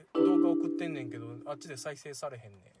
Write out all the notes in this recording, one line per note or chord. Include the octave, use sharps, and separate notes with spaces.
D4 E4 G4 B4